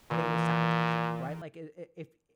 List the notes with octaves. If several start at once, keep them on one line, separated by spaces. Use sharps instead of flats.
A#2 E3